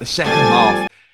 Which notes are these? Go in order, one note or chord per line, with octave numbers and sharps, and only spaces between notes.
F3 G3 A3 C4 D4 G#5 A6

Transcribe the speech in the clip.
The second half